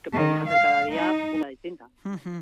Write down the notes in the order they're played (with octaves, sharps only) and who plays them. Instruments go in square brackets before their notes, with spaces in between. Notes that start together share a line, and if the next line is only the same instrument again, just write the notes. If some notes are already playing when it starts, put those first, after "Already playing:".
[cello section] D#3
F5
D#4